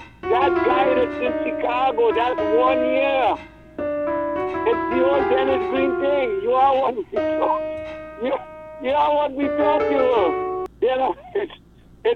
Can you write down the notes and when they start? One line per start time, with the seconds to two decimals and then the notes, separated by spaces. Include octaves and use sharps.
0.23 F#4
0.41 F4
0.56 E4
0.69 D4
0.84 D4
0.97 D4
1.26 D#4
2.10 E4
2.38 D#4
2.67 D#4
3.78 D4
4.07 E4
4.36 F#4
4.54 E4
4.72 E4
4.91 F4
5.13 G#4
5.19 G4
5.47 F#4
5.76 F4
7.16 D#4
9.42 D4
9.60 G#4
9.80 A4
9.99 A4
10.17 F#4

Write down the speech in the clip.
that guy that's in Chicago, that's one year. It's the old Dennis Green thing. You are one. You, you know what we thought you were. You know, it's,